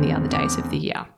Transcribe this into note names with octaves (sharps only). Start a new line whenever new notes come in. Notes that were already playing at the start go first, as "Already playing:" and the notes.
Already playing: E2 D3 A3 C4
D6